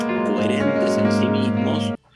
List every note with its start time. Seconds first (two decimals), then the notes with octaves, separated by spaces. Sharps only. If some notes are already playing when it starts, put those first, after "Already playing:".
Already playing: G#3 A#3 B3
0.09 F#3 F4
0.16 G#3
0.38 G#2 G#3
0.60 C#4
0.67 A#3
0.76 G#3
0.82 F#3
0.97 G#2
1.05 A#3
1.28 G#2
1.57 A#3